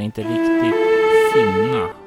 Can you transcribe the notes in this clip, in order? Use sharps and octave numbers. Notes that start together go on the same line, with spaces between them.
E4
A4